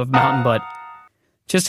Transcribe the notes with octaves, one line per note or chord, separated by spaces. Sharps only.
F5 F#5 A5 A#5 D#6